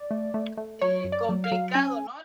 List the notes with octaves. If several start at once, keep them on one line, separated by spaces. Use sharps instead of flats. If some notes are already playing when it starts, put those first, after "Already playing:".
Already playing: D5
A3
A3
A3
F#3 C#5
F#2
D5
F#3
F5
F#3
C#4 G#5